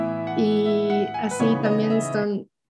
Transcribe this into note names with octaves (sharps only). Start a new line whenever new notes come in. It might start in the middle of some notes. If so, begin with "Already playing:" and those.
Already playing: A2 E3 B3 E4 E5
F#5
E5
F#5
G#5
B4
C#3 E3 B3 D#4 C#5
D#5
E5